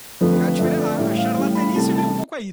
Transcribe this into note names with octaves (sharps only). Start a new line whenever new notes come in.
F2 D3 F3 A3 B4
B4
B4
F2 D3 F3 A3 E5
D5
A1 A2 G3 E5
F5
A1 A2 G3
B5
C2 C3 E3 A3 A5
A5